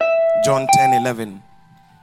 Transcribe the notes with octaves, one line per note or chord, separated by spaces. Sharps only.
E5
G5